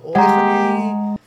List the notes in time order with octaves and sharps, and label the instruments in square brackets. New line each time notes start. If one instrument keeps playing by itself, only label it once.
[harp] G#3 [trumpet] G4 [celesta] F#5 A#5